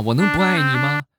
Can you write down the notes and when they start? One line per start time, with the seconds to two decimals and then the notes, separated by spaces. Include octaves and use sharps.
0.20 D4
0.38 D4
0.57 C4
0.74 D4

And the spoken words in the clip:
我能不爱你吗？